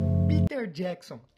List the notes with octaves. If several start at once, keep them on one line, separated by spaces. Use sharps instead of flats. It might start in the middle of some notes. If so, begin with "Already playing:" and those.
Already playing: F#2 C#3 F3 A3